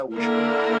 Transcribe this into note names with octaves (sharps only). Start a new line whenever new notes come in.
D3 A#3 E4 A#4